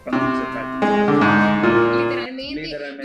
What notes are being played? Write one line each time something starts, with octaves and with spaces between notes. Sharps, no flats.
C3
G#3
D3
G#2
A#2